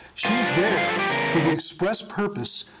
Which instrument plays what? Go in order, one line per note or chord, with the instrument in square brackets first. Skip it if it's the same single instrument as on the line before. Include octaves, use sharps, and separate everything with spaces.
[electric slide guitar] G2 F3 F4
D4
G2 F3
F5
A4
G4
E2 C#3 A#4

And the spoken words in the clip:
She's there for the express purpose